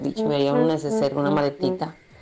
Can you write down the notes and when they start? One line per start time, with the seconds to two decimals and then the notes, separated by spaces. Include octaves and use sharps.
0.17 A3
0.53 B3
0.89 A3
1.25 G3
1.61 F#3